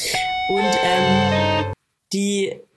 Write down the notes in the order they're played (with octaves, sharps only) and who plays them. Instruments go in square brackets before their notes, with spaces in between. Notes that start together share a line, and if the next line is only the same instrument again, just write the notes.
[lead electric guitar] F#5
[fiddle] A4 C5
[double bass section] G2 C#3
[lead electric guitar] D#4 D#5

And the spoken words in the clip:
Und ähm, die